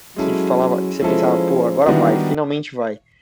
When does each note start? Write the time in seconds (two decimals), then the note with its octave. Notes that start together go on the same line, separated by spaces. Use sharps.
0.16 F#3 G#3 C#4 E4 A4
1.01 F3 G#3 C#4 E4 A4
1.86 D#3 E3 G3 B3 D4 F#4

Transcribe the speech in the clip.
que falava, que você pensava, pô, agora vai, finalmente vai.